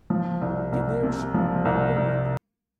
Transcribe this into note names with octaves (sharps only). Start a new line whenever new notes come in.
F3
C2
C2
C3
F3
C2
C2